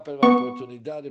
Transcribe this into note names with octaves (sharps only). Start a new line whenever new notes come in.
B3 C#6